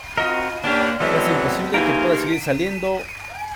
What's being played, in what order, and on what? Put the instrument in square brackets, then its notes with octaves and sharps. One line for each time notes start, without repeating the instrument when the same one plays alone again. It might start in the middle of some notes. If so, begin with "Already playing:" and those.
[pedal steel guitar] C4 F#4 A#4 [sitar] F4 D#5 [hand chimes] F6
[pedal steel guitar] A#3 [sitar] B3 C#4 G4 [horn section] D4 [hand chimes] D5 F6
[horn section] E3 F#3 [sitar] G#3 [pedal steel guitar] B3 C4 A4
[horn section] C#3 E3 A#3 [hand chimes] D#4 G4 [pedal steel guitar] A#4 C5 G#5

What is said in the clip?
Que hacen posible que pueda seguir saliendo